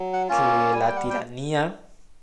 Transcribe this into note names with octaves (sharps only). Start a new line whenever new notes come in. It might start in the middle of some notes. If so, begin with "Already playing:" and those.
Already playing: F#3
F#5
A#3 C#4 F4
G3 G#5
G5
F#5
G5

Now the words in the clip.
que la tiranía